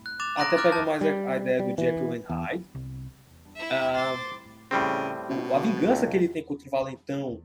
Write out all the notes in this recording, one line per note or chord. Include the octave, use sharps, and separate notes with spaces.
F#6
D6 A6 E7 F7
A#5 C6 D#6 F#6 A#6 D7
D6 F6 F#6 G#6 A6
A5 G6
G3
G3
E3
E2
C2
E4 E5
C5 C6 D6 A6
A2 C#3 G3 C4
B2
C#2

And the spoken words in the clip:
Até pega mais a, a ideia do Jekyll and Hyde. Ah, o- a vingança que ele tem contra o Valentão